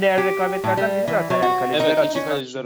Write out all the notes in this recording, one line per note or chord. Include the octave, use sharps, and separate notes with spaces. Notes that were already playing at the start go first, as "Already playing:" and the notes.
G4
A2
G3
E3
F#3
F#4
D#4
C#4